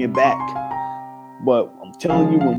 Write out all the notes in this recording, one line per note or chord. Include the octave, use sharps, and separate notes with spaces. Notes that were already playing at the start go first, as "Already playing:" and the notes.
Already playing: C3 G3
C6
A#5 C#6
G#5 C6
F5 G#5
G5 A#5
C#3 F3 G#3 F5 G#5
F5